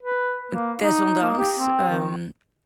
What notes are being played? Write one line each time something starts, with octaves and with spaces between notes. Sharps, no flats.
B4
A#3
D#4
A#3
G4
C4
D#3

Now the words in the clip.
desondanks ehm,